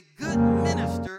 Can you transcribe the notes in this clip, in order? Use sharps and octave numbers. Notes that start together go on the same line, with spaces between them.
F2 C#3 G3 A#3